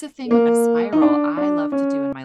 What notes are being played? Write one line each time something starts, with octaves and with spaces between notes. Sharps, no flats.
A#3
D#4
D4
D4
C#4